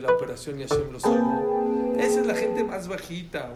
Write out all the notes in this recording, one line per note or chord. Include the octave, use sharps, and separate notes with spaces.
B4
D3
A#3 C4 G#4 B4 G5 A5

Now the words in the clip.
la operación y Hashem lo salvó. Esa es la gente más bajita,